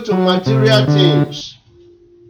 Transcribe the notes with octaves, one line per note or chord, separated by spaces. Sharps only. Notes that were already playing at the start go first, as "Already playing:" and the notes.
F#3
C3
D3